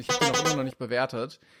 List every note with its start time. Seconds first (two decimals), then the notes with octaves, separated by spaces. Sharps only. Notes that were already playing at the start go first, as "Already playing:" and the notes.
0.09 B3
0.21 A#3
0.34 B3
0.45 B3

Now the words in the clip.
Ich habe den auch immer noch nicht bewertet,